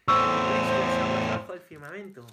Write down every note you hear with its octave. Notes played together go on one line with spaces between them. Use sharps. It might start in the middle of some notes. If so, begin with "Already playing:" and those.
E2 A2 C4 C#6 E6